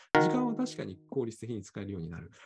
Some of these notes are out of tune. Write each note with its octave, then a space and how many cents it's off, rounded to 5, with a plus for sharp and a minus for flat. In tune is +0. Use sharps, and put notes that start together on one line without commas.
D#3 +0 F#4 -30 A#4 +0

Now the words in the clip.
時間は確かに効率的に使えるようになる。